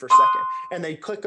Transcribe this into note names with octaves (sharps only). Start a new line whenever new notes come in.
C6 D#6 F#6